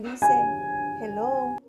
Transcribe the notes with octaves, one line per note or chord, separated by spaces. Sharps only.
G#5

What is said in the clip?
dice, hello,